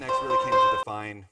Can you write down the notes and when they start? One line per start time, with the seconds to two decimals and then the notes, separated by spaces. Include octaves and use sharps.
0.09 G3 C5
0.30 G3 C5
0.52 G3 C5